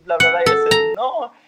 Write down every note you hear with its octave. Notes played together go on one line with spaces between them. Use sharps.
F#5
A4
A#5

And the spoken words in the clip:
Blah blah blah. I said, no,